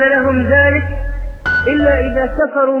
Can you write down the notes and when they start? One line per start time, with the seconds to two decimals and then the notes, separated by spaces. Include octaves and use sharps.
0.24 F2
0.88 F1
1.46 E2 F#6
1.80 C#2 E5
2.06 E1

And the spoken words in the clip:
لهم ذلك إلا إذا كفروا